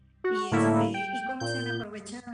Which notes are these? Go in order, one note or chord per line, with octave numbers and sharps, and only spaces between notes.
F#4
A2 D3 A3 A#3 E4
G5
A#2 G6